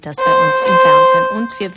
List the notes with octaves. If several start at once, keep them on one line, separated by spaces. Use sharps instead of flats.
C5
C5